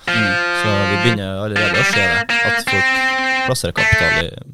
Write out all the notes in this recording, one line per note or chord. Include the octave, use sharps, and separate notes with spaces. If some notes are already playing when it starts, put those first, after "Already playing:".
F3
F3
G3
A#3
A#3
C4
A3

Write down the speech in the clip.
Mm. Så vi begynner allerede å se det, at folk plasserer kapital i